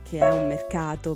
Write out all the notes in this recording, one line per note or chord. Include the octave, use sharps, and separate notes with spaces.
C#5 E5